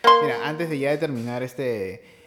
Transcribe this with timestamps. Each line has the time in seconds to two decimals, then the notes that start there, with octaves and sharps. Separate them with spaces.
0.04 A#3 C6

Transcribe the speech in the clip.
Mira, antes de ya de terminar este,